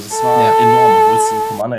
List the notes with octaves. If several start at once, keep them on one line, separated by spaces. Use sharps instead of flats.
A4